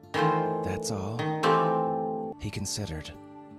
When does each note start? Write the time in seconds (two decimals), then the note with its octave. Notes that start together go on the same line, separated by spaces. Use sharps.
0.14 D#3 E3 A3 F4 C5
1.19 D#3
1.43 E3 A3 C4 F4 G4